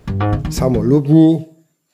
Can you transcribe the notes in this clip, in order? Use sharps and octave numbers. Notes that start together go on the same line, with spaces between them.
G2
G#2
C#3
D#3
E3
E3